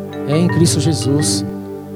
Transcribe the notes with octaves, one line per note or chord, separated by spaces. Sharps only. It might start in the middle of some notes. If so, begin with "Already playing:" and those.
A4
A#2
G2
G5
D#4
G3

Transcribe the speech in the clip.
É em Cristo Jesus.